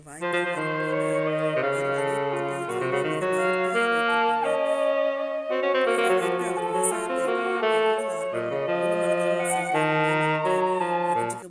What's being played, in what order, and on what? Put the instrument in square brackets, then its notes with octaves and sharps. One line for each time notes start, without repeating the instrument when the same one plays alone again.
[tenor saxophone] F3 [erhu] C5
[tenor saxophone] F3
F3
[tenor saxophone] D#3 [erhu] C5
[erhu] C#5
D#5
[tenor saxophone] C3
[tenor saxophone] C#3 [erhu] F5
[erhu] A4
F4
[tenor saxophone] A#2 [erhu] F#4
[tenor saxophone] C3
C#3
D#3
F#3
[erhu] F5
[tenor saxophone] A#3
[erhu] A5
[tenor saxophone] C#4 [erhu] D#5
[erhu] D#5
[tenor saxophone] C4 [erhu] F#4
[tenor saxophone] C#4
C4
[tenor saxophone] A#3 [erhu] F#4
[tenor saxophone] A#3
F#3
[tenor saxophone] F3 [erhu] F#4
[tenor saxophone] F3
[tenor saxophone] F3 [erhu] A4
[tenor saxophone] F#3
[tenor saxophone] A3 [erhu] F4
[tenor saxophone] C4
[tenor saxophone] A#3 [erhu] F#4
[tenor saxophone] A3 [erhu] A4
[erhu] C#5
[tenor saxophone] A#2 [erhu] D#5
[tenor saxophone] C#3
F3
[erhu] F#5
[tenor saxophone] D#3 [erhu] A5
[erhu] A#5
[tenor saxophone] F#3
[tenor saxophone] F3 [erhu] A5
[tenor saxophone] A#2